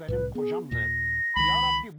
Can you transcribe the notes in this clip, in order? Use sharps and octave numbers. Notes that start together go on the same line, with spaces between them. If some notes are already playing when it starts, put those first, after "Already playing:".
C2 A2 B4
B3 G#4
D#2 A#2 A#6
C#2 D#3 B5